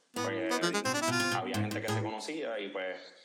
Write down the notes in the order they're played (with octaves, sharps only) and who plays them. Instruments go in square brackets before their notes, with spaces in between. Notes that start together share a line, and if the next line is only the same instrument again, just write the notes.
[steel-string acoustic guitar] A2 [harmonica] B3
[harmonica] B3
F3
G#3
[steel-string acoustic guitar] B2 [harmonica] C4
[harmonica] D4
[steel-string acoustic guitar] C3 [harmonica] E4
[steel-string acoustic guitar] B2 [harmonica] F4
[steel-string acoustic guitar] C3
B2
G#2
G#2
[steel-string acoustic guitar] A2 [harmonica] G#4